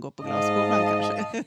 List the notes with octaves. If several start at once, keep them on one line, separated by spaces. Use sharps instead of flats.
G#2 D#5 F5 A5